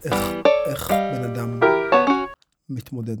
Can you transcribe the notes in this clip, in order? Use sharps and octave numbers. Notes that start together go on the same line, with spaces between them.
E3 G3 B3
A4 C#5 D5
G3 D#5 F5
E4 G4 A#4
B3 C#5 A5
C#4 F#4